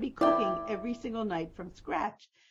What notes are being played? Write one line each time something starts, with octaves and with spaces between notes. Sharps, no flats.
E4 D5 G5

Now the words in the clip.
be cooking every single night from scratch.